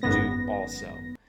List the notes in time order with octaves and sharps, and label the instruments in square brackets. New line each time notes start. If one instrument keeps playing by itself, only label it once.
[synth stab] G#1 F#2 B3 A#6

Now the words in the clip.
do also.